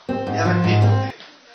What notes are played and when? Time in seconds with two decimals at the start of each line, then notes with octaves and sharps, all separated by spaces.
0.09 C4
0.27 G#2
0.45 F3
0.64 G#2
0.82 C4